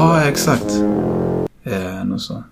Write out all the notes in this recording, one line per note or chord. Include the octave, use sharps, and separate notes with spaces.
E1
G#2
F1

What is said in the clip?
Ja, exakt. Eh, och, så.